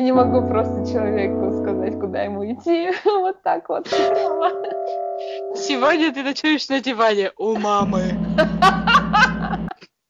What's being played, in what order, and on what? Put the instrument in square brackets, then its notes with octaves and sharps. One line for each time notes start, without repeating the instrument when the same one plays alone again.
[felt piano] F#2 F#5 [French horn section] A3 B3 D#4
[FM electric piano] G4 C#5 D5 E5 F5
[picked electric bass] A1 F3 G#3 A3